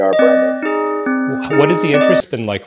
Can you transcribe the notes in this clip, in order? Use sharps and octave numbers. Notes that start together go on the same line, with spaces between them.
D#5
C4 D5
D#4 G#4
C4
D#4 G#4
C4 D5
D#5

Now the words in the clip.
are brand new. What has the interest been like?